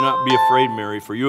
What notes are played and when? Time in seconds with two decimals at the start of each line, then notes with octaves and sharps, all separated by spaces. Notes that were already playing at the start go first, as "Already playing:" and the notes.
Already playing: C5
0.30 A5